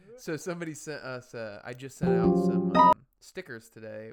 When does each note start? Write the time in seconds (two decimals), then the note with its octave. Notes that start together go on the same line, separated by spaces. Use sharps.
2.03 F3 G4
2.24 F#3 C#4 F4
2.75 C4 D#5 A#5 B5